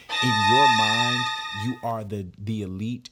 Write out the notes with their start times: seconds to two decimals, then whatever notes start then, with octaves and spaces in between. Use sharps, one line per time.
0.11 A5 D#6 A#6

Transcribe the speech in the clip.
In your mind you are the the elite.